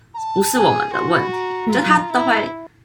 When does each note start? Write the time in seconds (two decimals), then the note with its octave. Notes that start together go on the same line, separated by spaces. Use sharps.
0.14 A#5
0.18 A5
0.54 G#4
0.93 F#4 C6
1.13 B5
1.32 A#5
1.71 F4
2.12 E4